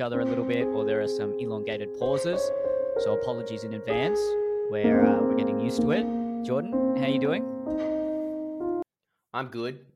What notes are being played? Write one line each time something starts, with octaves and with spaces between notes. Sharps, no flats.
C4
G#4
C5
C#5
C5
A#4
G#4
A#3
C4
A#3
A#3
C4
D#4
F4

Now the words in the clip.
other a little bit, or there are some elongated pauses. So apologies in advance. We're uh, we're getting used to it. Jordan, how are you doing? I'm good.